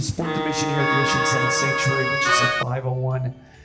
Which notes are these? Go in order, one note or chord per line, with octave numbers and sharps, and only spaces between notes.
D#3
C#5
F#4 D#5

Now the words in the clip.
support the mission here at the Oceanside Sanctuary, which is a 501